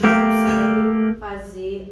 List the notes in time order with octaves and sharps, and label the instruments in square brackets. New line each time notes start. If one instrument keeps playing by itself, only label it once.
[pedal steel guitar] A3 A#3 G4